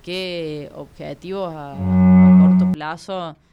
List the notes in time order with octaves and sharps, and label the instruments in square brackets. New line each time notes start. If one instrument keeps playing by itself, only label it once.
[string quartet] F#2